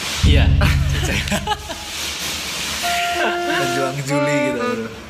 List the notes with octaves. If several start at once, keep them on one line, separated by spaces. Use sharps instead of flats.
F1 C#2 C#3
F5
F4
D4
B3